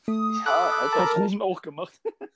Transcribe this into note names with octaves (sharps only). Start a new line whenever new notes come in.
A3 D#6
A4 B5 D6 F#6
A#4 A5